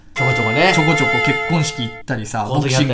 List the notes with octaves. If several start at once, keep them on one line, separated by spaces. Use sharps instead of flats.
A4 F5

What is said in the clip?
ちょこちょこね。ちょこちょこ結婚式行ったりさボ交通費あクシング。